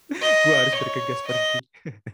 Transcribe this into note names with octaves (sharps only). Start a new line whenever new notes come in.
D#5
C#5
D#5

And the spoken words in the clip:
gue harus bergegas pergi